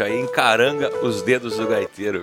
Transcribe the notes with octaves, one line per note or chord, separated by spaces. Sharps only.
B4
A4
A4
B4
A4
C#5
B4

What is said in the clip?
aí encaranga os dedos do gaiteiro,